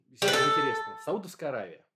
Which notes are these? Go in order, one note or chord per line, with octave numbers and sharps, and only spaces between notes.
G3
B4
A4